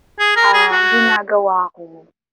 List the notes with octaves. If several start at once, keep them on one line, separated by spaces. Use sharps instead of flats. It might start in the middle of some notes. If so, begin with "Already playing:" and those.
G#4
A#4
G#4
F#4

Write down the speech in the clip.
ang ginagawa ko,